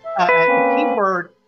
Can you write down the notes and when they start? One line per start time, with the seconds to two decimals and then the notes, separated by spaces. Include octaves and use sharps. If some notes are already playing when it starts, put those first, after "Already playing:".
0.05 E5
0.29 B4
0.48 A#3 C4 C#4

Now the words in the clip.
Uh, uh, the key word